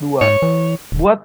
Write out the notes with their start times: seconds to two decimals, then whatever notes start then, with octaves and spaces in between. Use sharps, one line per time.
0.21 G#2 C#5
0.42 E3
0.92 D#1